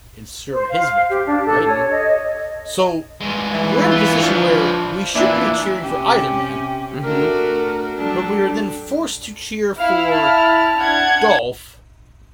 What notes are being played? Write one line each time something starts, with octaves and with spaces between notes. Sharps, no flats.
C5
F5
G4
D4
A4
C#5
D#5
G2 G#3
E3
F4 B4
F3 D4
A#2 E3 D4 E4
C3 C#4 G4
A3 D4 F#4 A#4
F#3 G3 D4 A4
E4 F5 F6
A5 F6
D4 F#5 G#6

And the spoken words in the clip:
ensure his victory, right? Mhm. So we're in a position where we shouldn't be cheering for either man, Mm-hmm. but we are then forced to cheer for Dolph,